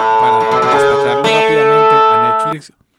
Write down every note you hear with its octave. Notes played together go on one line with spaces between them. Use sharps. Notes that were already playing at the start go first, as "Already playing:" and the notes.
Already playing: A2
A2
B2
B2
C#3
A3